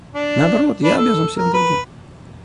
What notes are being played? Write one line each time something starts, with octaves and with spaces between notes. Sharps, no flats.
D4
D4 B4
A4
A#4
B4